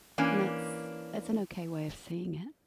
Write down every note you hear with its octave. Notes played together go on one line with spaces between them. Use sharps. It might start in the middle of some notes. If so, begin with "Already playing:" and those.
E3 A#3 C#4 D4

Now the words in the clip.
And that's, that's an okay way of seeing it.